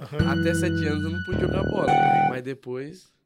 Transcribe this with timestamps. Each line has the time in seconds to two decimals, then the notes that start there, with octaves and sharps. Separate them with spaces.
0.19 F#2 E3 F#3 G#3 F#6
1.32 D#1 D2 G#2 D3
1.88 D3 G3 F#5 G5